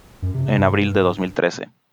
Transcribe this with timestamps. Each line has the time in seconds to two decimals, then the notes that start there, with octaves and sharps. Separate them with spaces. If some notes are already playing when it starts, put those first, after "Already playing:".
0.22 F#2
0.34 C3
0.46 C3
0.58 G2